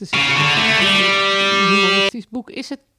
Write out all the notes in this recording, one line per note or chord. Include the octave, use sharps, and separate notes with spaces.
C#3
D3
A3
G3